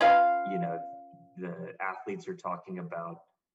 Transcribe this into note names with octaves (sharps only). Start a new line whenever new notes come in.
C#4 F4 B4 F5